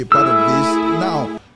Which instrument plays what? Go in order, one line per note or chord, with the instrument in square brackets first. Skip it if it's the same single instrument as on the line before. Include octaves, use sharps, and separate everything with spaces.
[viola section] A3 E4 G#4 [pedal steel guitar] E6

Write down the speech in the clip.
a part of this. Now,